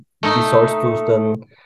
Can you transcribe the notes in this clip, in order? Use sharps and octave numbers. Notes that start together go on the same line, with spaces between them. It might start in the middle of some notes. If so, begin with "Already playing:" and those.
A3 D#4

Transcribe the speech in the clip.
wie sollst du es dann